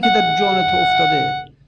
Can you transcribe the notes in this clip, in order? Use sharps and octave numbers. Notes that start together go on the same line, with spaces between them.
F#5